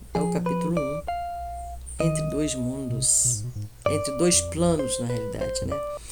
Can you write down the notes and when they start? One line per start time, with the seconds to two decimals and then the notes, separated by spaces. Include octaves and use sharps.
0.15 F3 G#4
0.46 B4
0.77 D5
1.08 F5
2.00 D#3 D#5
2.89 B2
2.94 C3
3.24 B2
3.34 G#2
3.44 B2
3.55 G#2
3.86 G2 D5
4.33 F2
4.79 C5
5.10 B4
5.41 C5
5.62 F2
5.72 D5